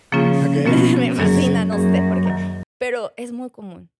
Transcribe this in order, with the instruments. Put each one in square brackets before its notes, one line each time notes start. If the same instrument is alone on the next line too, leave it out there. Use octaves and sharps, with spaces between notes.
[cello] C#3 [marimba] F3 A#3 C#4 F4
[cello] B2 [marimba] F3 A#3 C#4 F4
[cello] F#2 [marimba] F#3 A#3 C#4 G#4
[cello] F#2 [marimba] F#3 A#3 C#4 G#4
[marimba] F#2 D#3 F#3